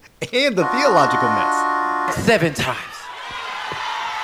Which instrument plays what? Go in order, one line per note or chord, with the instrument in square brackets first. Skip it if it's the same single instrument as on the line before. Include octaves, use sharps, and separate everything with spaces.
[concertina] D4 F4 F#4 D#5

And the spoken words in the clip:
and the theological mess. seven times,